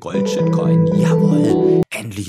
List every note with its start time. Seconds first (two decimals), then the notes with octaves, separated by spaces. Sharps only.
0.14 G3 B4
0.26 A4
0.39 E3 B4
0.65 E3
0.92 G3 B4
1.11 A4
1.18 G3
1.31 D4
1.44 E3 E4
1.50 F#4